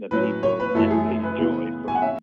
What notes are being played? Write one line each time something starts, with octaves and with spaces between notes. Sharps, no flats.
A2 F#3 C#4 B4
C#5
B4
F#2 E3 A3 A4
G#4
A4
B4
C#3 E3 B3
G#5
F#5
C#4 E5